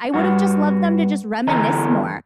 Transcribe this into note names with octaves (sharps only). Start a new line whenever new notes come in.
G2 F#4
E2 D3 D#5 A#5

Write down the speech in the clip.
I would have just loved them to just reminisce more.